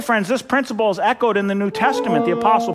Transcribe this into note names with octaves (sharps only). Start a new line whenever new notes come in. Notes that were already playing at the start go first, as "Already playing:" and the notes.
A4
C#4
B4
A#3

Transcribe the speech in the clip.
friends, this principle is echoed in the New Testament. The Apostle